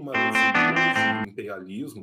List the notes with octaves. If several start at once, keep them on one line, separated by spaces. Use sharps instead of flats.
A2 C4
C4
E3 B3 D4
C4
A2 C4